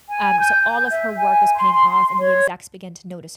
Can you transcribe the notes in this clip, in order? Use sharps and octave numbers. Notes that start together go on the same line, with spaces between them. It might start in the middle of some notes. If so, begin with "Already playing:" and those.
G#5
G6
E5
G#5
C6
C#5